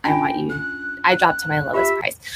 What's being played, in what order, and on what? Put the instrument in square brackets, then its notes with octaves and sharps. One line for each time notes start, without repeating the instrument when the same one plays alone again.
[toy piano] C#4 D4 F4 [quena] G5
[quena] F#6
F#6
[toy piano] F4 G4 B5 [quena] E5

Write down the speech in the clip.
I want you. I drop to my lowest price.